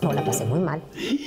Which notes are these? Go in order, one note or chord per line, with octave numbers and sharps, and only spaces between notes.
C#3
G#2
D#3
G3
C#3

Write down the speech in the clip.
No, la pasé muy mal.